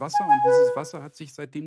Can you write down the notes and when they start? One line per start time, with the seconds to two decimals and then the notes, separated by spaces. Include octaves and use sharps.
0.14 G#5
0.29 G#5
0.45 B4